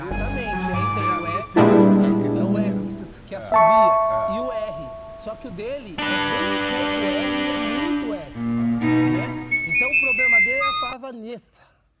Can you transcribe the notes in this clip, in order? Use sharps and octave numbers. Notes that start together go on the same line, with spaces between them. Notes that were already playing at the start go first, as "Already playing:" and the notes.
G1 G#5
F#3
G#2 D6
A#2 G3 G#3 B3 D4 E4
E5 A5 C#6
D4 B4
A#2
B2 D#4
C#7
D#7
E7
C7
D#6